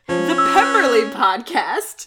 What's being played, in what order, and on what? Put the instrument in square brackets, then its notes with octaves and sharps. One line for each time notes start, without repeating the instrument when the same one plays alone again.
[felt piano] F3 [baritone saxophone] C#4
[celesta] E6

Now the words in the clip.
The Pemberley podcast.